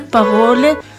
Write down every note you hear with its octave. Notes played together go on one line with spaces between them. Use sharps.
A4 B4 C#5